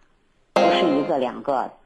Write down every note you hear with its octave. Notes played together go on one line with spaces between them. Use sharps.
G#3 C4 F4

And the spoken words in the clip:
不是一个两个。